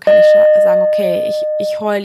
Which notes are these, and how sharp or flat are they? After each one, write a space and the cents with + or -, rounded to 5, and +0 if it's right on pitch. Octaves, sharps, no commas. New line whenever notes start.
D#5 -30